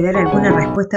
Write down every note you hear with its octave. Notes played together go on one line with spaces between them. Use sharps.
E2 C#6
F#5
C#3 G#3 B3 G#5
B1 B5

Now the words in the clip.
dar alguna respuesta